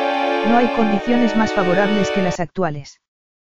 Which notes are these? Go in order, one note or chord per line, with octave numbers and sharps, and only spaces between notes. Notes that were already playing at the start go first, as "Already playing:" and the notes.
Already playing: C#4 F4 A4 D5 G5
D#4 F#4 A4 D5 F#5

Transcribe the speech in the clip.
No hay condiciones más favorables que las actuales.